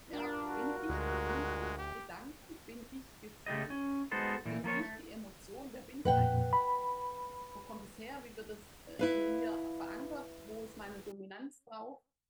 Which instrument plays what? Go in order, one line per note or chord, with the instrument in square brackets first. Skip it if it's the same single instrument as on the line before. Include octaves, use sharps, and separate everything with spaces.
[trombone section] G2 F4 A#4 [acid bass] D4
[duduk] F#4
[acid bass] D2 [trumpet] G#3
[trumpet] G4
[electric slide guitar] C#3 A3 G4 D#5
C#4
G#3 B3 D#4 F#4 A4 C5
A#2 E3
F3 A#3 F4 C#5
A3
[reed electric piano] F2 A#2 [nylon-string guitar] B4 F#5 G5
[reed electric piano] B5
[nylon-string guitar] E4 B4 F5